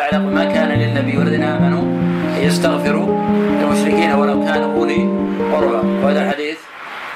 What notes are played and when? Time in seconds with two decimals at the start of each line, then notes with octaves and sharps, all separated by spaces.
0.12 G3
0.33 D4
0.54 A#3
0.75 A#2
0.96 C4
1.18 F3
1.38 D#4
1.60 F3
1.81 C4
2.02 F3
2.23 D#4
2.44 F3
2.65 D4
2.86 G#3
3.08 G#4
3.28 G#3
3.50 D4
3.70 G#3
3.92 G#4
4.13 G#3
4.34 D4
4.55 A#4
4.76 F4
4.97 G3
5.19 D4
5.40 A#4
5.61 F4
5.82 G3
6.04 G3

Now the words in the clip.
وعلا يقول ما كان للنبي والذين آمنوا أن يستغفروا للمشركين ولو كانوا أولي قربى. فوائد الحديث.